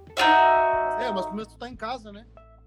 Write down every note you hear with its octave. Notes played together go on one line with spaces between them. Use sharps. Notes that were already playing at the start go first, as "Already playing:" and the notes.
D#4 F4 F#4 E5